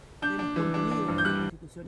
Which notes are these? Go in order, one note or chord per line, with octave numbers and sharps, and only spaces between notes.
D4 G6
D4
E3
D4
D4
G2
G6
G3 F#6